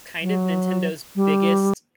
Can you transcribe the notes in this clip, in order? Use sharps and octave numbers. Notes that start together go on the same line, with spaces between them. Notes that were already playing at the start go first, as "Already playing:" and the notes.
F#3
G3